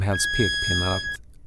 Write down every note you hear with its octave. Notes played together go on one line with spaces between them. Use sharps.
G#6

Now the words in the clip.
helst pekpinnar att